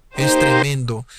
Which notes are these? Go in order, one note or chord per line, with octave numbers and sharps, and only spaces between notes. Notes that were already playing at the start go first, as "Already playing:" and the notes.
A#3 D#4 G4 C5